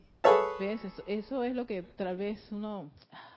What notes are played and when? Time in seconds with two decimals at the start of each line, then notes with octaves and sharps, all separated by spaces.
0.24 G#4 A4 B4 C#5 E5 A5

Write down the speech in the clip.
¿Ves? Eso, es lo que tal vez uno